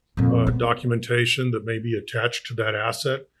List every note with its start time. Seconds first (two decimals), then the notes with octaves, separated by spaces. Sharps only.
0.17 F2 A#2
0.47 B3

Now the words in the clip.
uh, documentation that may be attached to that asset